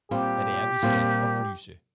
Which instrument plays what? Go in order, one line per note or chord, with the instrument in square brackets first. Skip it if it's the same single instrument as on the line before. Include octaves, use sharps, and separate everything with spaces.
[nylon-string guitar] A#2 G3 C4 F4 [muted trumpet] G4
[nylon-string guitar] A#2 G3 C4 F4